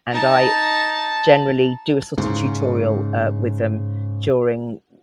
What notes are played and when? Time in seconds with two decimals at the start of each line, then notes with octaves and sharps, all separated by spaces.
0.12 D#4 A5
2.18 G#2 C#3